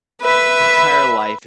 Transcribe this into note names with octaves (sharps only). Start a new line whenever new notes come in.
B4 E5